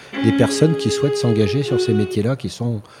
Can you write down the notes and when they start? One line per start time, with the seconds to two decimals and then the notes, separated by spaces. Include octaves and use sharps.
0.13 C#4
0.51 G#4
1.67 F#4